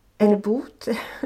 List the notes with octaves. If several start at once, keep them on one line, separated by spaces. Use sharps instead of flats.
G#3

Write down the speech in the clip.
eller bot,